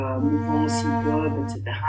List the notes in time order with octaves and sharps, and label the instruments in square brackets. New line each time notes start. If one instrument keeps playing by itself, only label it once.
[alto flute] A#3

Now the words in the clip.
mouvance hip-hop etc.